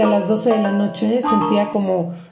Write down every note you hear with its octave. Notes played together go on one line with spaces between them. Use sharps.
E4 B4 C5 A#5 D6
D5 E5 G5 C#6
C#5 B5
D4 A5 C6 D6 D#6
D4 A#4 A#5 C#6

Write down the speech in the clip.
a las 12 de la noche sentía como